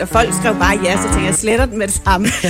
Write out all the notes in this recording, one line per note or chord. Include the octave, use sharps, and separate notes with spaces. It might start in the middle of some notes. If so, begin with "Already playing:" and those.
Already playing: F#6
D#3
F#3
C#4
F#3
F#3
F#2
D#3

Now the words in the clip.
og folk skrev bare ja, så tænkte jeg, sletter den med det samme.